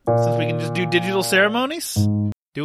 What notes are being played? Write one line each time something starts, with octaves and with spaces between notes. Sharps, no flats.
A#2
G#2